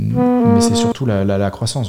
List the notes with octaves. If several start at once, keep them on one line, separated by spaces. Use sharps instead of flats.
B3
A#3
A#3